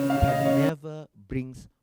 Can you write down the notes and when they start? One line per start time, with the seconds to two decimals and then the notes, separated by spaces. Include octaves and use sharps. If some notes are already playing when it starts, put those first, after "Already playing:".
Already playing: C#3 C#5
0.10 F5
0.16 C#3
0.28 D#5
0.40 C#3
0.45 C#5